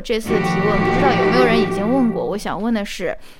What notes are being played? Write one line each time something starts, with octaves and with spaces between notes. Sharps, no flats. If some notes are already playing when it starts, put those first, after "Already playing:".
A2 D#3 F3 A#3 F#4 G4